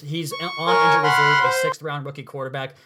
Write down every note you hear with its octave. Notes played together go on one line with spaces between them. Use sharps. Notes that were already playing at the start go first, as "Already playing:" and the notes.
C#6
A#4 C#5 G#5 C#6
F#5 B5 C6 F6
C5